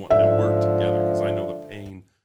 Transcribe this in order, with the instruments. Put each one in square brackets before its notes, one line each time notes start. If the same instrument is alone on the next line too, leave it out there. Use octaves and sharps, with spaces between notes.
[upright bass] G#2 [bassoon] D3 [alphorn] F3 [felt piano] E5